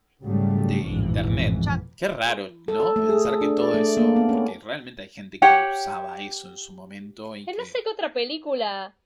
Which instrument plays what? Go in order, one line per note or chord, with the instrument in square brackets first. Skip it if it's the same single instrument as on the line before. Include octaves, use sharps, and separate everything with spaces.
[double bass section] G#2 C#3 F#3 G3 A3
A1 F2 G#2 B2 E3
[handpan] A4
A4
A3
G#4
A4
D4
D5
A3
A#3
B3
C#4
[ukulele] G4 C#5 F#5 G5